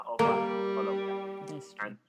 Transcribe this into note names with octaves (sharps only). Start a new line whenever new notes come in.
G3 A#3